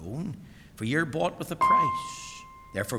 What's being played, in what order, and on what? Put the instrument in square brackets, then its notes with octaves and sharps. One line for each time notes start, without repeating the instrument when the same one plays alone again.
[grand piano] C6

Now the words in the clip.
own? For ye are bought with a price. Therefore